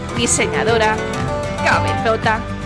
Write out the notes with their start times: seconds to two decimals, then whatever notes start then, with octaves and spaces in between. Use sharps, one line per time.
0.09 F3
0.24 C3
0.39 D3
0.53 G3
0.69 D3
0.83 F#3
0.98 F#3
1.13 C3
1.28 D4
1.43 G3
1.58 D4
1.73 C4
1.88 G3